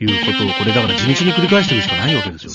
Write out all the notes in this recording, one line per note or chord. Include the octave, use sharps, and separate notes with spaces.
A#3
A#3
C4
C4
C4
A#3
G3
F3
G3
A#3
G3
G3
C4
D4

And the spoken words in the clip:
いうことを、これだから地道に繰り返していくしかないわけですよね。